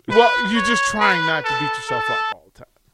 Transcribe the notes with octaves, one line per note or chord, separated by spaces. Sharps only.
B4
C#5
B4
A4
A4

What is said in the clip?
well, you're just trying not to beat yourself up all the time.